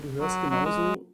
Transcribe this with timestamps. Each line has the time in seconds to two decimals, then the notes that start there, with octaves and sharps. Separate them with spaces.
0.20 F#3
0.50 F#3
0.65 G#3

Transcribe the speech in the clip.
du hörst genauso.